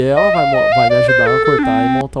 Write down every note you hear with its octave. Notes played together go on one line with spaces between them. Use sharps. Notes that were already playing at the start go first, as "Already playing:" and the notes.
D#5
F5
D#5
F5
D5
C5
A4
A4
D4
C4